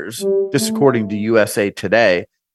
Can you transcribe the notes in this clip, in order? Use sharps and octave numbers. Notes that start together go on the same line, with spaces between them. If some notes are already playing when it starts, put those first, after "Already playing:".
G3
A3